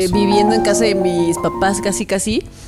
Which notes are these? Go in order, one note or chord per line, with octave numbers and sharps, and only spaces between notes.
A#2 A#5
G#5
F3 G5
D#5
A#2 D5
G5
F3 A#5
C6
A#2 A#5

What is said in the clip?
eh, viviendo en casa de mis papás casi casi.